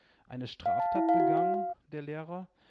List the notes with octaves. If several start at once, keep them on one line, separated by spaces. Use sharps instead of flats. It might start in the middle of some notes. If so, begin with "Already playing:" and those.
F5
A5
E4
F5
F#4
F5
F5